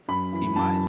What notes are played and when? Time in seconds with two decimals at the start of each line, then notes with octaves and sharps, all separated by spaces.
0.08 F#2 B5
0.33 E3
0.56 F#2 A5